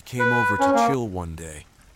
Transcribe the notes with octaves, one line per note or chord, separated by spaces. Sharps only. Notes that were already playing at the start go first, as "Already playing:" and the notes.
B4
C#4
A#3